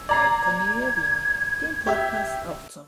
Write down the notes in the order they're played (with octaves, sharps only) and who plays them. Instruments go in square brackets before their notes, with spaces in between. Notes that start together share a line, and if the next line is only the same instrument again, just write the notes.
[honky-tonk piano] D5 A#5 C7 [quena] G#6
[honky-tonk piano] G4 E5